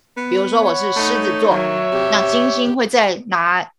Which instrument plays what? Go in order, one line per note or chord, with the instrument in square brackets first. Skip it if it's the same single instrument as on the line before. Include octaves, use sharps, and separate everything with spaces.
[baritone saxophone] B3
[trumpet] C#5 [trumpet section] F#5 B5
[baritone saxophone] A3 [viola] D#4
[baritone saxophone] D#3 [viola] F#3 [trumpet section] E5
[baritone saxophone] C3 [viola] G4